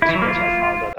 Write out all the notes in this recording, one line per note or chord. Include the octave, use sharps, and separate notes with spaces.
E4
E3
F#3
A#3
F4